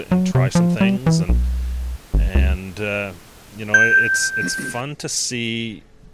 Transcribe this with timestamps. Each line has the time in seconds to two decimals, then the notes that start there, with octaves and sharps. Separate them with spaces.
0.12 F#3
0.35 C3
0.55 F3
0.81 G3
1.06 E3
1.29 B1
2.14 G#1
2.35 C#2
3.74 G6